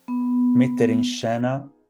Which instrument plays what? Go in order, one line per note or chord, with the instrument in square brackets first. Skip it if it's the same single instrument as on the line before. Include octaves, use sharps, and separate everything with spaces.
[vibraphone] B3